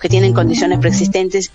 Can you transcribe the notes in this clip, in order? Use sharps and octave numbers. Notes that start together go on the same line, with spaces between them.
A#2
A#3
C#4
D4
B2
G3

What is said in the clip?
que tienen condiciones preexistentes